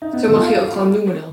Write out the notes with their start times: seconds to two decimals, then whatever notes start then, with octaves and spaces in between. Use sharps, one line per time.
0.02 D#4
0.13 B3
0.25 A4
0.36 F4
0.47 F5